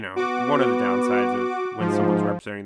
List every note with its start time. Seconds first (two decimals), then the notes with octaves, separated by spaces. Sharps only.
0.16 B3 F#4 D6
1.80 G#2 F3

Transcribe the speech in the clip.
know, one of the downsides of when someone's representing